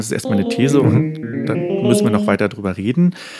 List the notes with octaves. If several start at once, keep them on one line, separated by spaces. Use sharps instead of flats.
C4
A#3
A#3
C#3
D#3
D#3
D#3
A#2
C#3
D#3
F3
G3
G#3